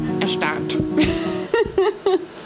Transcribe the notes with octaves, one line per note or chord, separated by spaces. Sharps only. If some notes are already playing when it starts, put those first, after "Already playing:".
Already playing: D#3 A#3
F#3
F#3
D#4
D#3
D#4
F#3
E4
F#3